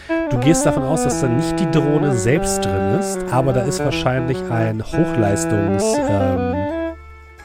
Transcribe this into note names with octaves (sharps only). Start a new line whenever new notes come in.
E4
D4
B3
C4
D4
C4
B3
E3
G3
F#3
F#3
G3
F#3
E3
G3
F#3
D3
E3
E3
F#3
E3
E3
G3
A3
D4
C4
D4
C4
B3
D4
E4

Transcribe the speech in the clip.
du gehst davon aus, dass da nicht die Drohne selbst drin ist, aber da ist wahrscheinlich ein Hochleistungs ähm,